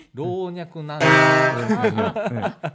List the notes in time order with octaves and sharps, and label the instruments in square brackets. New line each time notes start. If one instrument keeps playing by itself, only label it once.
[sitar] C3 D#3